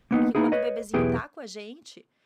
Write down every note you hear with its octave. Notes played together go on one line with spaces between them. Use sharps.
A#3 B3 D#4
A#3 B3 D#4 E4 G#4
B4 C#5 D#5
B1 E2 B3 E4 G4 G#4